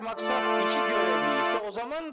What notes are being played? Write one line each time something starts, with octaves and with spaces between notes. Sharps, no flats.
A3 F4 A4 D5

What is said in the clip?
maksat iki görevli ise o zaman